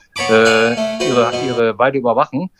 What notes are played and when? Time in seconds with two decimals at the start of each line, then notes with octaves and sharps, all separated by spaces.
0.16 B3 C#5 A5 B5 D6
0.45 D5 F5 F#5 G#5
0.77 A3
1.00 F#4 B4 C5
1.32 B2 B3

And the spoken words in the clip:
äh, ihre, ihre Weide überwachen.